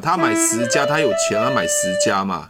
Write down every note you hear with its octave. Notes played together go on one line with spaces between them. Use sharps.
E4
E4
D5
C5
E5
D5
D5
E5
E5
D5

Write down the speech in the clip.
他买十家，他有钱啊买十家嘛。